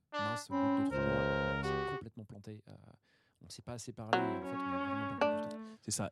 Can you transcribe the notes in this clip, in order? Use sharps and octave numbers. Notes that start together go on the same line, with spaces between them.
D4
C4 C#4 B5
C#2 A#4 C5
F#4 G4
F#3 C4 E4
C#4 C#5
A3 D4